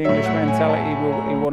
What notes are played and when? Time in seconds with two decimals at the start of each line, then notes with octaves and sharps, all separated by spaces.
0.04 A2 F#3 E5
0.26 F#5
0.48 G#5
0.69 A5
0.91 G#5
1.13 A#5